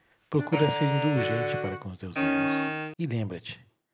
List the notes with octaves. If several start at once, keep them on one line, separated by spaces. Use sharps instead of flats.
D4
D3 A#5
F#4
D#3 C#4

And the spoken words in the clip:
Procura ser indulgente para com os teus erros. E lembra-te,